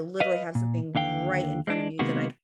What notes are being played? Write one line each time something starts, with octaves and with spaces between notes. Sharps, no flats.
B4 D#5 F5
A#2
D#2 D3 F5 G5
G#3 D4
C3 D#3 G#3 A#3 B3 F#4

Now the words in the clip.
literally have something right in front of me that I